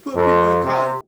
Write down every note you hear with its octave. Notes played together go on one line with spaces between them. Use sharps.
F2
C3